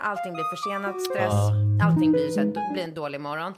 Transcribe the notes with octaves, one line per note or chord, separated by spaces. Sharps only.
F5
D#6
D6
F#4
C5
G#2
E3
D#4
B4
G#3
G#5
D4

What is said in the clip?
Allting blir försenat, stress. Ja. Allting blir så här, det blir en dålig morgon.